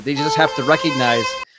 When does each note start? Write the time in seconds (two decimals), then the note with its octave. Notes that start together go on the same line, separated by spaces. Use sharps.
0.17 A4
0.48 C5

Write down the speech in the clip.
They just have to recognize